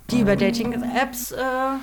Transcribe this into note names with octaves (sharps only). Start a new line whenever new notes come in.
C#2
A#3
B3